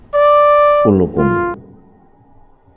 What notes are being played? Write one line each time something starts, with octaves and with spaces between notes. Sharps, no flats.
D5
F4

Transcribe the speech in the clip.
kulukum.